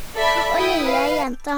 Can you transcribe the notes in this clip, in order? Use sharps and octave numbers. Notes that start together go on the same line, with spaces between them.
A4 D5 E5 A5 B5
E4 G5 D#6
B4 F5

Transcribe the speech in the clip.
Og lille jenta